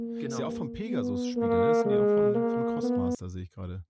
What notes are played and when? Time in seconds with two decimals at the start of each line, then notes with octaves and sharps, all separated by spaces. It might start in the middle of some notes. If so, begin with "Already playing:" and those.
Already playing: A#3
0.86 B3
1.36 A#3
1.85 G#3
2.34 A#3
2.83 B3